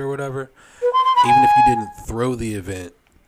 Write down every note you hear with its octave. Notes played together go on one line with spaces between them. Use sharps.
B4
C6
C6
B5
G#5